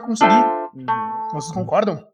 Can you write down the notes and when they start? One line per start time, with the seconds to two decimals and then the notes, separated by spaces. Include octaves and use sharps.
0.21 D4 F4 A4 C5 E5 G5
0.88 A3